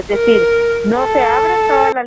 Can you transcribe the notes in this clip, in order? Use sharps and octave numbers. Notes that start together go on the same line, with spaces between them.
A#4
A4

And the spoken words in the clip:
es decir, no se abren todas las